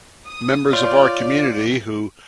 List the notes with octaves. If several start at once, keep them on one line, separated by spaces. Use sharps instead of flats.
D#6
F4 C#5 D5 G6